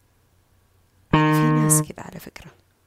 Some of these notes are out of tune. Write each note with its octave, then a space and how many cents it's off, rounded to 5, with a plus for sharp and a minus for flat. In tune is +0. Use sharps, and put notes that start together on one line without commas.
D#3 -20